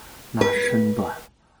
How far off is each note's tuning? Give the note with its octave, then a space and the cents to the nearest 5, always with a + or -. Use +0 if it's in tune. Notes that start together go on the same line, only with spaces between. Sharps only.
B4 -25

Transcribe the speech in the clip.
那身段、